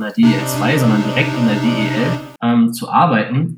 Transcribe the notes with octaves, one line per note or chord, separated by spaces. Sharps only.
C3 D4 D#4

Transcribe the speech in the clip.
der DEL 2, sondern direkt in der DEL ähm, zu arbeiten.